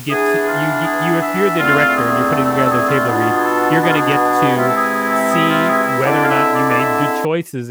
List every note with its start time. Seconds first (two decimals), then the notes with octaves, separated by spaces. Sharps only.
0.09 E3 B3 D4 G#4
0.43 G#4
0.47 F4
0.84 G#4
1.21 E5
1.59 E2 D3 A3 C4 F4
1.96 G#4
2.32 A4
2.51 A4
2.70 G#4
2.88 F4
3.07 B2 B3 D4 F4 G#4
3.36 G#4
3.44 A4
3.82 G#4
3.89 F4
3.97 G#4
4.47 G#4
4.55 C3 E3 G#3 C4 E4 F4
4.68 A4
4.75 G#4
4.93 G#4
5.12 A4
5.30 G#4
5.49 F4
5.68 G#4
5.86 E5
6.05 D3 G#3 C4 E4 D5
6.24 F5
6.30 E5
6.55 D5
6.69 D5
6.79 E5